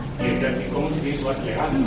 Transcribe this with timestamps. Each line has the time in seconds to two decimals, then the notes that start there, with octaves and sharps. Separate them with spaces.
0.19 F#3 B3 D4